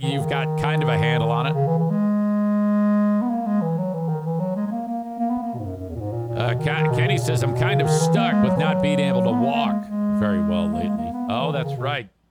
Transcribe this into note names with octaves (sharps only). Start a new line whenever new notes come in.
D#3
C#3
D#3
D#3
C#3
E3
E3
G#3
B3
A#3
G#3
E3
F#3
E3
D#3
D#3
E3
F#3
G#3
G#3
A#3
A#3
A#3
A#3
B3
A#3
B2
G#2
F#2
F#2
E2
A#2
G#2
A#2
A#2
B2
D#3
D#3
B2
C#3
A#2
B2
A#2
B2
C#3
D#3
E3
A#3
G#3
F#3
E3
F#3
B3
A#3
A#3
G#3
G#3
A#3
G#3
A#3
B3
A#3
E3
D#3
C#3
B2